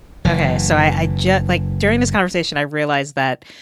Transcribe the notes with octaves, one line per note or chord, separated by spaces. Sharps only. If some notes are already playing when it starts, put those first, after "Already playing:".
F#1 E3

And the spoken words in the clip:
Okay, so I, I just like during this conversation, I realized that